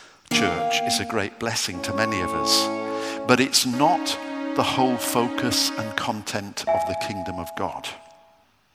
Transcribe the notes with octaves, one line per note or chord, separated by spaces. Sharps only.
A#3 F5 G5
A2 C#4
C#4 D#4
E5 G#5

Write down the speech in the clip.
church is a great blessing to many of us. But it's not the whole focus and content of the kingdom of God.